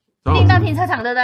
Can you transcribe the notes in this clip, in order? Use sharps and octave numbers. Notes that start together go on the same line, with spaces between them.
F2
G2
A2